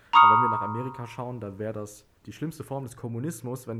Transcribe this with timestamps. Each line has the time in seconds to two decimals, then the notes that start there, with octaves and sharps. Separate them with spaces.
0.13 A#5 B5 C#6 D#6 F6 C#7